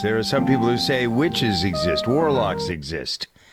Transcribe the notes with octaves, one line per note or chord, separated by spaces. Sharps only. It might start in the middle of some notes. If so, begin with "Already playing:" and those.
Already playing: G3 G5
A#2 F3 C4
A#2 G3 A#3
D#5
D5
F2 D#3 G3 C4 C5
A#4
A#4